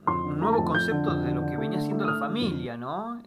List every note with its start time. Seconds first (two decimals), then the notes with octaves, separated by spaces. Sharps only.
0.07 F2 C6
0.24 D3
0.41 A3 A#5
0.52 A5
0.58 F2
0.74 F2 G6
0.91 D3
1.08 F2
1.25 D3
1.42 D3
1.58 A3
1.75 D3
1.91 A3
2.04 D#6
2.08 D3 F6
2.25 D3
2.41 F2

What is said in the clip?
nuevo concepto de lo que venía siendo la familia, ¿no?